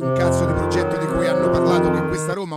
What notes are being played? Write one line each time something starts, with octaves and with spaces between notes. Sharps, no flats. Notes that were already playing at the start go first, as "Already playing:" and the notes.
Already playing: C3
F2
D#3
F#3
C3
F2
D#3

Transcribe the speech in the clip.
un cazzo di progetto di cui hanno parlato, che questa Roma